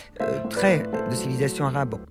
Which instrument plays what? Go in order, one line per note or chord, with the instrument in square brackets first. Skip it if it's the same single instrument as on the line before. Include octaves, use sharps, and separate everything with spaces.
[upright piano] A2 C5 E5
A2
B4 D5
A2
A2 A4 C5
F#3
F#3
F#3